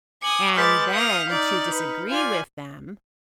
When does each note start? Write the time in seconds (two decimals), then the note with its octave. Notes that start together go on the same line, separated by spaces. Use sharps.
0.22 G#5 D6 D#6 C#7 F#7
0.56 G#3 B4 D6 F6 G6 A6 B6
0.94 F5 D#6 B6 C#7 F7
1.30 D#4 D5
1.74 B4
2.10 F4 D5 G#5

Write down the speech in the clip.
And then to disagree with them,